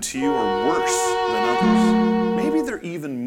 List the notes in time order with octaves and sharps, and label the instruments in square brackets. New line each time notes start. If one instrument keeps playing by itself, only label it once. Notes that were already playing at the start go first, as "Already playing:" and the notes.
[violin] F#4 [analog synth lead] A#4
[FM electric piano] F#3 A3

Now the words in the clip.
to you are worse than others. Maybe they're even